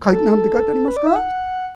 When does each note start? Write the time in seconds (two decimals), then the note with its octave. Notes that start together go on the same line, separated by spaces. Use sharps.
0.11 A4
0.88 B4
0.96 D5
1.07 E5
1.16 F#5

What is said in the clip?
何て書いてありますか？